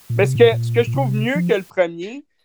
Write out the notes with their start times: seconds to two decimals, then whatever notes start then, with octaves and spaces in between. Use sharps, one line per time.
0.10 A#2
0.23 C3
0.35 A#2
0.52 A#2
0.87 A#2
0.94 C3
1.35 F3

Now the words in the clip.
Mais ce que, ce que je trouve mieux que le premier,